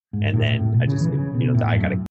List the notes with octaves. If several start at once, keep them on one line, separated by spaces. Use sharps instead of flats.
G#2
A2
A2
B2
C#3
E3
C#3
B2
A2
F#2